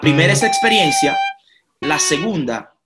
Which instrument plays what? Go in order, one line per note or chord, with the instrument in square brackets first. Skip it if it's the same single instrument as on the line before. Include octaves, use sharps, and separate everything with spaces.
[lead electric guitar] C#3
G5
F#4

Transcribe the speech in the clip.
primera es experiencia, la segunda